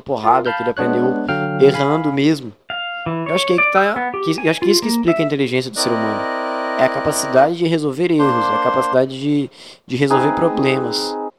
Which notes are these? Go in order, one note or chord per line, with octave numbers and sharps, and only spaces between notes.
F4 A#4
F5 A5 B5 F6 G6
G#3 B3 D4 C#5 F#6
D3 F#3 F5 G5 F6
F5 G#5 B5
F5
E3
C#5
D5
E6
B3
G4
G#5
F4
A#3
E5
C4 E4 A#4 D5 D#5 F#6
A#3 D4 C5 C6
C4 D#4 G#4 B4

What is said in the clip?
porrada, que ele aprendeu errando mesmo. Eu acho que aí que tá, eu acho que isso que explica a inteligência do ser humano. É a capacidade de resolver erros, é a capacidade de, de resolver problemas,